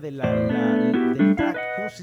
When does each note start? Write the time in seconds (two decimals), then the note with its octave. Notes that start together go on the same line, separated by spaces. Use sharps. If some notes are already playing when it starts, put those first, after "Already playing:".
0.23 E2 A2 C5 D5
0.49 A3 B3 D4
0.94 B3 E4 F#4 G4
1.19 G3 A3 D4
1.37 D4 E4 F5
1.54 B4 D#5 F#5